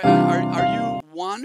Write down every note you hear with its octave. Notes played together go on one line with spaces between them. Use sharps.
C3 E3 G3 D4 F4 F5
F5